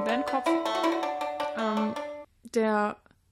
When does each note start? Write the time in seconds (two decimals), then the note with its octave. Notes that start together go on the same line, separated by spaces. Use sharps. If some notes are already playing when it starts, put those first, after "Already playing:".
Already playing: D3 D4
0.09 B3
0.28 B3
0.46 D3 E4
0.65 A3
0.75 F#4
0.83 D3 E4
0.92 F#4
1.03 D4
1.21 D4
1.40 D4
1.58 A3
1.77 D4
1.96 D4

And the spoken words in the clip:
Bandkopf, ähm, der